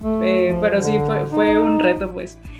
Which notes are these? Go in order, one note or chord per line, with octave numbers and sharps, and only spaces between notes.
A3
F3
D3
D#4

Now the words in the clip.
eh, pero sí, fue, fue un reto, pues.